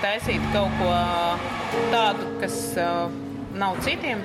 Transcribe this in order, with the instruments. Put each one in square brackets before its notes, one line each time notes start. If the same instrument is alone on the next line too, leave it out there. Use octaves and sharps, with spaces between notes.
[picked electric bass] G1 D2
[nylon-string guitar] C#3 A3 A#4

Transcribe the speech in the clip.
taisīt kaut ko tādu, kas nav citiem